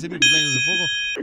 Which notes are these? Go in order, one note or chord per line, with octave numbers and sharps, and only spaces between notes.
G#6 D#7 G7